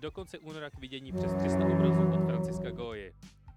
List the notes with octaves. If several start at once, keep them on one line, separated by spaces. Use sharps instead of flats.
F#2 E3 F#3